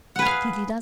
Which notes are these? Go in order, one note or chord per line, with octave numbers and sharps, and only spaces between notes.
G#4 B4 F5 F#5